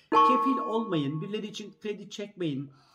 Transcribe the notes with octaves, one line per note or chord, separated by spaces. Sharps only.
D#4 A#4 A5 C#6